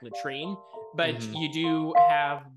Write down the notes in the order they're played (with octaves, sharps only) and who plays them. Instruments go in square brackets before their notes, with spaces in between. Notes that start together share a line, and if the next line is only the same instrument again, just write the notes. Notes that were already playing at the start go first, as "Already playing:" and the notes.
[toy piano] G4 D5 F5
A#4 E5 A5 C6
A4 E5 A#5
G4 C5 E5 A#5
C5 G5 A#5
A#4 F5 C6
A#4 F5 C6